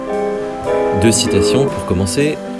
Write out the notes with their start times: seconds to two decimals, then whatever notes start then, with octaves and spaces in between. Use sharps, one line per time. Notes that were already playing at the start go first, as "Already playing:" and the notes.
0.07 G#4 D#5 G5
0.66 G#4 B4 D#5 G#5
1.25 A#3 D#4 G#4